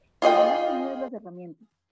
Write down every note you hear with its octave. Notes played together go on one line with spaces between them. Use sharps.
F4 G#4 D#5 G5